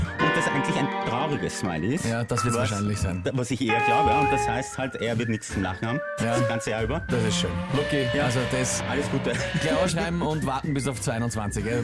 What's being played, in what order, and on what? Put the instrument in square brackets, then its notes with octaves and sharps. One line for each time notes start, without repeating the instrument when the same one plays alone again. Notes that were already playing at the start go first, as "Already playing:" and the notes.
[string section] G3 [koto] A#3 F4 B4
[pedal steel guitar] E6
G#4
[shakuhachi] D5
C#5
[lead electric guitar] F3
B1 D5
G3 C#5